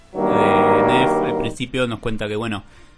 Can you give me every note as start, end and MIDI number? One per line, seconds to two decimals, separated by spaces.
0.15 1.48 43
0.15 1.48 51
0.15 1.48 54
0.15 1.48 55
0.15 1.48 58